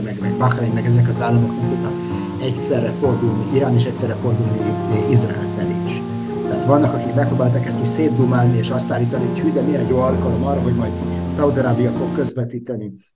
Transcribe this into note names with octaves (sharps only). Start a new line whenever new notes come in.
A#2 G#4
A#2
F3
F3
A#2 G#4
A#2
F3
F3
G2
G2
F3 G#4
F3
G2 A#4
G2
F3 G#4
F3
G#2 G4
G#2
F3 D#4
F4
F3
G4
G#2 G#4
G#2
F3
F3
A#2 G4
A#2
G#4
F3 G4
F4
F3 F4
D#4
A#2 D4
D4
A#2 C4
D4
F3 C4
F3
A#3
A#2 G#3
A#2
F3
F3
A#2
A#2
G#3
F3 G3
F3
F3 G#3
F2
G3
F2 G#3
C3
F3 A#3
F2
F2 C4
C3
A#2 D4
D#4
A#2 D4
F3 D#4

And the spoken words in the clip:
meg, meg Bahrain, meg ezek az államok nem tudnak egyszerre fordulni, Irán és egyszerre fordulni Izrael felé is. Tehát vannak, akik megpróbálták ezt úgy szétdumálni, és azt állítani, hogy hű, de milyen jó alkalom arra, hogy majd Szaudarábia fog közvetíteni